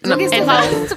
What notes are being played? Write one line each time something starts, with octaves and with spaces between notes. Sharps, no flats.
G2 D#3 C5
C5
G2 D#3 D5
D5
A#4
D3 F3 A4